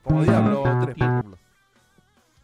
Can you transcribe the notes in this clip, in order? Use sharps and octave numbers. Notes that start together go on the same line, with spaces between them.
D#3
A2 F3
F#3
G#3
B2
B2